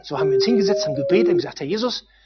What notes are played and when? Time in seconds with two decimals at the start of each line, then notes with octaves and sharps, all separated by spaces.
0.18 G4
0.49 G4
0.68 D#5
0.95 C#5
1.09 F4